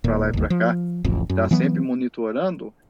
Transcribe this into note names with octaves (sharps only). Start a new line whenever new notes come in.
D#1 A#2
G1 D#2
F3
D1 A1 F2
F#2
E3 F#3 B3